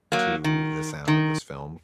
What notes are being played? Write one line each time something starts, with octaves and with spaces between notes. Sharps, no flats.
F#3 A#3
D#3
D#3